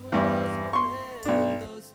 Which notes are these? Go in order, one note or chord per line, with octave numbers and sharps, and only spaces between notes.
E2 G2
C6 C#6
B1 D4